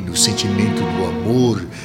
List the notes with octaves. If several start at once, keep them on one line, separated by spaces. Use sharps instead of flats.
E3 F3 A#3 F#4 A#4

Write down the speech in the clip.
no sentimento do amor,